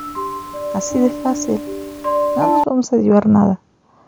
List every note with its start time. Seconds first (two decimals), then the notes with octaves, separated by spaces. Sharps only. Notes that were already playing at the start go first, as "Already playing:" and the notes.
Already playing: D4 E6
0.15 G4 C6
0.53 D5
0.90 D4
1.28 D4
1.67 G4
2.04 D5 C6
2.41 D4 A5